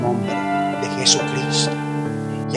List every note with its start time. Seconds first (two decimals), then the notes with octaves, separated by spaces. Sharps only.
0.22 F5 A5 B5
1.04 A#4 G5 A5